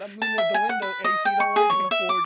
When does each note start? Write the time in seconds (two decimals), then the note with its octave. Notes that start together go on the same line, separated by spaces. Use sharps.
0.22 A5
0.38 E5
0.54 G#5
0.69 F#5
0.82 B4
1.04 D#5
1.25 G5
1.40 C#6
1.56 G#4
1.70 C#5
1.91 E5
2.09 D6